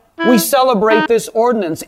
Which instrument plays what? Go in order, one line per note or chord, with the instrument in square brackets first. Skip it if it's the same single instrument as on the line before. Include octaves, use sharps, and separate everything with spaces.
[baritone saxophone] E4
D#4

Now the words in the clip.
we celebrate this ordinance?